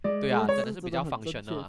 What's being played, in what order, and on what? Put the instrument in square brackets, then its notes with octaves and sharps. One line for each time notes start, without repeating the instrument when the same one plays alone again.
[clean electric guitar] G#3 [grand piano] D5
[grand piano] C#5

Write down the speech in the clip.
对啊，真的是比较 function 啊。